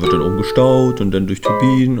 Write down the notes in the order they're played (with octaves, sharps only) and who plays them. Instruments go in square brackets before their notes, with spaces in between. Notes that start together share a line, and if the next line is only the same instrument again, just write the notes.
[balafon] F#4 D6 [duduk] A4
[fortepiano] G#3 C5 D#5 [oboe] B5 [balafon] D6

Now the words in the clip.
wird dann umgestaut und dann durch Turbinen